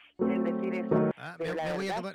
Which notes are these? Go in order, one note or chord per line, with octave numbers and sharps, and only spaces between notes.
F#3 A3 C4
D#3 F#3 A3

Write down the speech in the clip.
quieren decir eso. Ah, me, voy